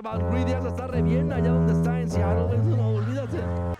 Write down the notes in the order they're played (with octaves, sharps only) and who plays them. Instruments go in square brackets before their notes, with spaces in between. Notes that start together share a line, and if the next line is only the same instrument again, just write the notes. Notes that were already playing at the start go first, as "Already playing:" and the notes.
[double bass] F2
E2
E2
F2
A2
F2